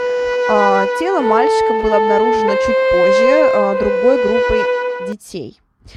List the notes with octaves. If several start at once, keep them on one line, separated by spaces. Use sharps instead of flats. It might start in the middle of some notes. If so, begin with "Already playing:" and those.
Already playing: B4
A4
A4
C5
B4